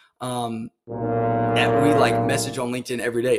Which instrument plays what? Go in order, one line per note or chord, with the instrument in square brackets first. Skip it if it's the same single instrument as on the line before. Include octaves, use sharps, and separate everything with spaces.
[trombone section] B1 A#2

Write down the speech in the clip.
um, that we like message on LinkedIn every day.